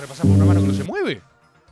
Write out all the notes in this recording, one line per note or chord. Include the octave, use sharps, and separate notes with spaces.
G2